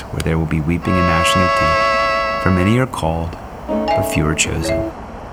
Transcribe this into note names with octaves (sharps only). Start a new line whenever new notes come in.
C#5 E5
A3 C#4 D#4
E5 G#5
E2
C#5 E5